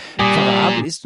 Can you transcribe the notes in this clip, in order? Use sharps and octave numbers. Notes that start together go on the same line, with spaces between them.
A#2 G3 G#5 D6 D#6